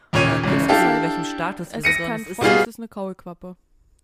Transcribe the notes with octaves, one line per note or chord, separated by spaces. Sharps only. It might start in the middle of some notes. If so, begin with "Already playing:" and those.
D#2 A#2 C#3 C#5 D#7
G#1 C#3
D4 E4 G4 A4 F5
A#6 C#7 D#7
B2 G3 F4 G#4